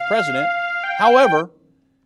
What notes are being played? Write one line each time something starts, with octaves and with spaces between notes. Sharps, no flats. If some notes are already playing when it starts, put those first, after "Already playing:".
Already playing: F5
G5